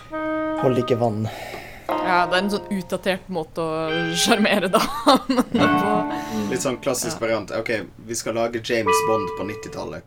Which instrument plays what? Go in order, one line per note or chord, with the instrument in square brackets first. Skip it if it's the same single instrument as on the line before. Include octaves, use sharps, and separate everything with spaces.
[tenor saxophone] D#4
[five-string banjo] F3 D#4
[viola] G#4 G5
[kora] D3 A3 F#5
[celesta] A4 B5 D6 B6 D#7 F#7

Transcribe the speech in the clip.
holder ikke vann. Ja, det er en sånn utdatert måte å sjarmere damene på. Litt sånn klassisk variant. Ok, vi skal lage James Bond på 90-tallet.